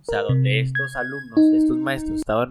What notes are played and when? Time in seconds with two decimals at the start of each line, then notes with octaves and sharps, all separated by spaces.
0.09 A#4
0.29 C3
0.75 G#6
1.37 D#4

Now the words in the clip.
o sea, donde estos alumnos, estos maestros estaban